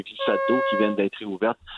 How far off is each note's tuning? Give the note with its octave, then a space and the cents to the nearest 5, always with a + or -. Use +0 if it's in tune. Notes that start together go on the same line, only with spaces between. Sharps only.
C#5 -35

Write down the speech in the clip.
glissade d'eau qui vient d'être réouverte